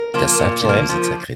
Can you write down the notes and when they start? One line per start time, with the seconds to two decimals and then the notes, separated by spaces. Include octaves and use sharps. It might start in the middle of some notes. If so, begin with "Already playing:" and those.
Already playing: A#4
0.14 F3 A#3
0.39 A#2
0.64 F3 A#3
0.89 F3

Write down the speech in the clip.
qu'à ça, puis la musique sacrée.